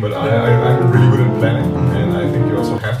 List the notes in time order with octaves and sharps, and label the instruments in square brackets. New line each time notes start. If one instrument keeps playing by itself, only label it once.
[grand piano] C#4
A#3
A4
F#4
F3
G#2
G#2
A3
D3
F2
F2
G3
F3
D3
D#4
A#3